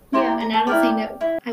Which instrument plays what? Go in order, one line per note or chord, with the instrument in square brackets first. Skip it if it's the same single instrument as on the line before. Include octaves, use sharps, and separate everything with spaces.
[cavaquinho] E4 G4 A#4 D5 C6
A#5
A5
E4 A#4 D5 G5
E4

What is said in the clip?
Yeah. another thing that I